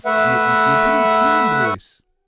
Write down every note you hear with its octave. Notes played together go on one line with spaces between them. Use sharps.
A3 B4 E5 F#5